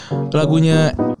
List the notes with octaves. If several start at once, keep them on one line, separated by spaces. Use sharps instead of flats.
C#3 F#3 A#3 C#4
C#3 F#3 A#3 C#4
A#2 G3 B3 D#4
A#2 G3 B3 D#4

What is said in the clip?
lagunya